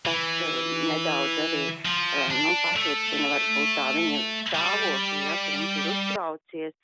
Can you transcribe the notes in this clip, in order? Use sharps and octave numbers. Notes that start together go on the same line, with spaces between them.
E3
F3
D4
A3
G3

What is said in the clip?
tas uh, nedaudz arī, uh, nu, pasliktina varbūt tā viņa stāvokli, ja, ka viņš ir uztraucies